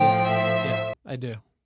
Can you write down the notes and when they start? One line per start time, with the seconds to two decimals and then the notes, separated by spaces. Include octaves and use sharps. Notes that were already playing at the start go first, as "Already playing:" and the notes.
Already playing: A2 F3 G5
0.27 E5